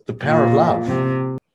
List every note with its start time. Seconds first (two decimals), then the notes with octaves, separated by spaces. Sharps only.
0.23 A#2
0.87 C3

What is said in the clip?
the power of love